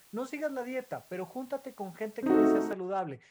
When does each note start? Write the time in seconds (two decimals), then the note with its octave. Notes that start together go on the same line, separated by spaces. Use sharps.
2.23 C4
2.26 D#4
2.30 F#4
2.33 A4
2.37 A3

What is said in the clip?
No sigas la dieta, pero júntate con gente que te sea saludable.